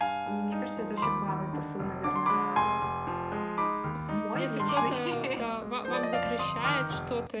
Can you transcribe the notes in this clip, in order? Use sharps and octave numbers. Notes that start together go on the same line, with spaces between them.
G2 F5 G#5
G2
D#4
F3
C6
D#2 B5 D6
D#3
D3
F1
D3 D6
C6
G#3 B5 D6
F1 G#5 C6
F1
F3
G#3
D#4 B5 D6
D#2
D#4
D#3
G2 C6
D6
G#5 C6
D#3
B2
B1
G#3
F3 C5
D5
D#5
F2 D5 F5
G1 C6 D#6
D#3 D6 F6
F1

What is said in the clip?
И мне кажется, это вообще главный посыл, наверное, мой Если кто-то да, вам запрещает что-то да.